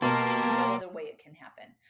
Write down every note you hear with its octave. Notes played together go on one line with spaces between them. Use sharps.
B2 A#3 G4 A#4 A5 C6